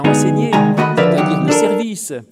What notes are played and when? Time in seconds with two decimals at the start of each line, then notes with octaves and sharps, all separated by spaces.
0.04 D2 G#2 G#3 B3 D#4 G#4
0.53 C2 D#3 G#3 G#5 A#5
0.77 D#3 A3 F#4 D#5 B5
0.97 D3 F3 A#4 B4 D5 E5
1.18 E2 D#3 F#3 G4
1.48 D4 A4 A#4